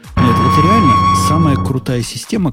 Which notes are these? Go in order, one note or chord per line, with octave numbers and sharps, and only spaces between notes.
F#2 A2 D#3 C#6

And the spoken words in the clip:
Нет, это реально самая крутая система,